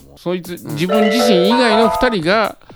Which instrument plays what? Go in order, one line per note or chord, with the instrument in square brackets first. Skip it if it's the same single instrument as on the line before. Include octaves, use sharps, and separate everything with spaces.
[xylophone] A4 D5 E5 F5 E6 F7
B6 C7 F#7
B4 D5 F5 F#5 E6
A#5 C6 D6 F#6 G#6
E5 F5 A5 B5 E6
D#6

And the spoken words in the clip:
そいつ、自分自身以外の2人が